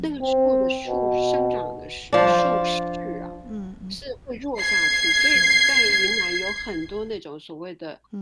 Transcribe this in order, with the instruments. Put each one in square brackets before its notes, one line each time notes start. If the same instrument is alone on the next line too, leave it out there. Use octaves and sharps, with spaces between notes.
[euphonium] C4
B2
[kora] F3 D4
[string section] G#6 C7